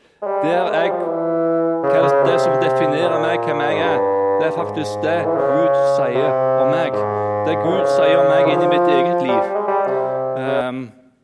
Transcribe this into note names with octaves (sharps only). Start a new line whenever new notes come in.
G#3
G3
A#3
G#3
G3
F3
E3
C#3
C#3
C3
A#2
G#2
G2
G#2
E3
C#3
C3
G#2
E3
C#3
E3
F3
G3
G#3
G3
C3
C#3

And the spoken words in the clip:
Der jeg, det som definerer meg, hvem jeg er, det er faktisk det Gud sier om meg. Det Gud sier om meg inn i mitt eget liv. Um,